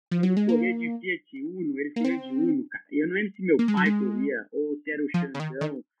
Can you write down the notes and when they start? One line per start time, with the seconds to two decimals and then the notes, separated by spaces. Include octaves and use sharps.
0.11 F3
0.23 F#3
0.37 G#3
0.49 A#3
1.96 A#3
2.04 C4
3.59 A#3
3.68 G#3
3.77 F#3
3.86 G#3
5.14 F3
5.34 C#3
5.40 D#3
5.61 D#3